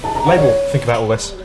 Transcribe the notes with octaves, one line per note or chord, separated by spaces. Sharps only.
A5
A#5
F#5
C#5